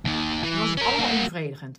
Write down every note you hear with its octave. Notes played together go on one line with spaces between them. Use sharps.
D#2 D#3
E3
C#4 A#4
A#3 F#4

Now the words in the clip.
was het allemaal onbevredigend.